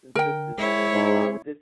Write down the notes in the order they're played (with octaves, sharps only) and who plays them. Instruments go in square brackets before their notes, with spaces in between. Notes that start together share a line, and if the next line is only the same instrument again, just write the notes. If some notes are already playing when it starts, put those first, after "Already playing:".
[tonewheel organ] D3 [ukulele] A#4 G5
[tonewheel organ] G#3 G#4 C5 [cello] E4 C#5
[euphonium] G#2